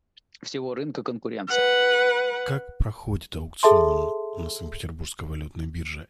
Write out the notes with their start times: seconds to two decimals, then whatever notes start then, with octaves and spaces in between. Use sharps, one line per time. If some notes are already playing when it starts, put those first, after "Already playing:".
1.48 B4 F#5
3.63 G#4 A4 E5 A5 C6